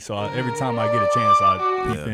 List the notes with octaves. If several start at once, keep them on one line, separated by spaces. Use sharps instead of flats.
A#4
D5
D6
F#4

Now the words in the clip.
So I, every time I get a chance, I peep Yeah.